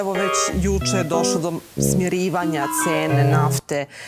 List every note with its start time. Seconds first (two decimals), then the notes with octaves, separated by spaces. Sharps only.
0.15 G4 G#4 A#4 C#5 D#5
0.53 D2
0.81 B2 E5
1.13 G3 B3
1.77 C#2
2.42 D#4
2.61 B5 C6 E6 F6 G#6
2.78 A5 C#6 D6 E6 F#6 G6
2.93 C#5
3.09 C3 G#4 F5 G6 B6 D#7
3.31 E3 G#5